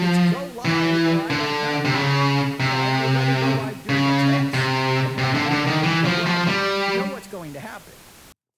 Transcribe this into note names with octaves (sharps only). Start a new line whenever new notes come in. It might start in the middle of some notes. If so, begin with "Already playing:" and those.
Already playing: F3
E3
D3
C3
C#3
C3
C#3
C3
C3
D3
D3
D#3
E3
F3
F3
G3